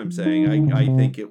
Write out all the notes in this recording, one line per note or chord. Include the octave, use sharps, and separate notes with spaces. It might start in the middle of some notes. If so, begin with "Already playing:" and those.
F3
D#4
D3
C3
C3